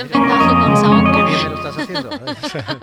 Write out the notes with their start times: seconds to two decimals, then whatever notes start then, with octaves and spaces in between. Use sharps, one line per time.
0.15 A#3 C#4
0.24 A#4
0.32 C#5
0.40 F2 D#5
0.66 C#3 G#3
0.92 F2 C#5
1.06 D#5